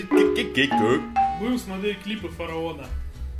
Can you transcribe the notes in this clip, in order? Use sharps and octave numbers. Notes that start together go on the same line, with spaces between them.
D4 F#4 G#4
A#3 G#5
G5